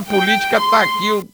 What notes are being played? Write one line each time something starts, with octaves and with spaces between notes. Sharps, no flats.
G5
C6